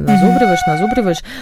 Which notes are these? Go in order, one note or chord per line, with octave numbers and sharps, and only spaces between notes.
F#5